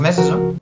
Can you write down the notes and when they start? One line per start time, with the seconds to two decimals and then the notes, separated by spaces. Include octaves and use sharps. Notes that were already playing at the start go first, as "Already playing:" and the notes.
0.18 C#2 C#3 F3 F#4 A#4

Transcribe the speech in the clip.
meses, ¿no?